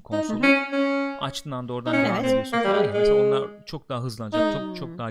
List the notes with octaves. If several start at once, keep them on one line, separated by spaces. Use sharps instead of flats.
D#4
C#4
C#4
D#4
C#4
C4
A#3
G3
G#3
G#3
D#4